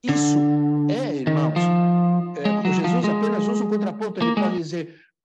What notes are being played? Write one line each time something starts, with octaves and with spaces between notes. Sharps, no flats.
D3
D#3
F3
G#3
F#3
F3
G#3
A#3
G#3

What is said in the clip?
Isso é, irmãos, é, Jesus apenas usa um contraponto, ele pode dizer: